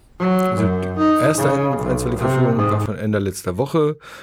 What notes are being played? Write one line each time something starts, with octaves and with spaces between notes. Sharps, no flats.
F#3
F#2
D#4
C#3
B1
C3
G#2